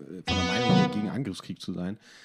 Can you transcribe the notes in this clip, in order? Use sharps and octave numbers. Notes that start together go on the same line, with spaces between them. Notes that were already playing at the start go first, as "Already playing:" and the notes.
F2 B3
C3 D#3 F#3 A#3